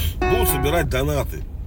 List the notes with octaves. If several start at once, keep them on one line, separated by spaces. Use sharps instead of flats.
G#2 F#4
E3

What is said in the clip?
Будут собирать донаты.